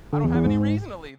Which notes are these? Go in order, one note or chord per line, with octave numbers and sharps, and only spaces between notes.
D3
E2
E2
G#2